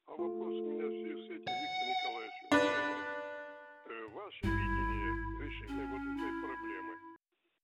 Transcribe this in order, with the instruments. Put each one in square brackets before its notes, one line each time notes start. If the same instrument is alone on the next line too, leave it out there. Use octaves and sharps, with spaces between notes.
[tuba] A3 [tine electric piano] F4
[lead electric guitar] F#5
[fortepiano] D4 B4
[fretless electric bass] G#1 G2 [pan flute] E4
[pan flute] C#4
E4